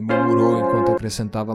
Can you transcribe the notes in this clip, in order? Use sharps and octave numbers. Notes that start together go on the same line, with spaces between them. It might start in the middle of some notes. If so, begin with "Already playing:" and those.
C#4 F4 C5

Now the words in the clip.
murmurou enquanto acrescentava